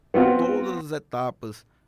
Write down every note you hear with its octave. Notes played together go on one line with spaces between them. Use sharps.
B3 C4 F4 F#4